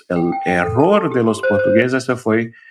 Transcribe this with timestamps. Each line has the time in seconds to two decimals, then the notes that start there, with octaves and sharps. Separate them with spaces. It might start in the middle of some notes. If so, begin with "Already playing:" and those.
0.16 G5
0.32 G5
0.48 G5
0.64 A4
0.80 A5
0.96 G4
1.12 G4
1.27 C6
1.43 C5
1.59 C5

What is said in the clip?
O erro de los portugueses foi